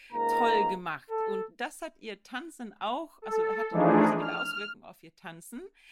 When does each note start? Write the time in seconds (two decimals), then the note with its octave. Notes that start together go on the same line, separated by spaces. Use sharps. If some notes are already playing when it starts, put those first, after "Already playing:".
0.13 C#2 G#2 A#3 A#4 A#5
1.10 A4
3.22 A4
3.71 E3 F3 A3 D4 D#4 G#4
4.20 F6